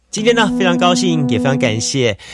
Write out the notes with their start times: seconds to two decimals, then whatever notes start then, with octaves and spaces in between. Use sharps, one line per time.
0.18 E3 B3